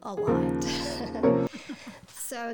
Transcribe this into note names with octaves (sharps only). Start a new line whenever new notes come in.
G#4
D#2 C#3 F3 A#4
C3 F3 A#3 C#4 A#4 C#5